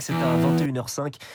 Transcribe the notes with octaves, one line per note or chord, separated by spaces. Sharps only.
E2